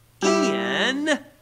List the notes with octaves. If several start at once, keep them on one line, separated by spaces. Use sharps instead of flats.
G3 E4 G4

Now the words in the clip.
in